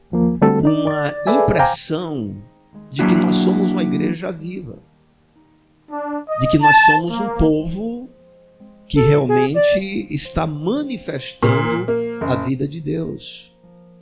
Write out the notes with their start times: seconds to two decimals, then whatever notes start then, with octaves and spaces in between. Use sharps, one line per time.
0.12 D#2 F3 A#3
0.41 D3 G3 A3 C4 F#4 A4
0.63 D4 D#4 D5
0.87 D5 A6
1.27 G#4 A4 B4 D5 E5 G#5
1.59 C5 F5 G5 G#5 A#5 D6
2.99 F#3 A#3 D4 E4 F#4
5.91 D4
6.29 D#5
6.62 A5
7.10 A#3
8.95 A4
9.28 G#4
9.55 D5
11.43 A#2
11.88 A#3
12.21 F#1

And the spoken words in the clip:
uma impressão de que nós somos uma igreja viva, de que nós somos um povo que realmente está manifestando a vida de Deus.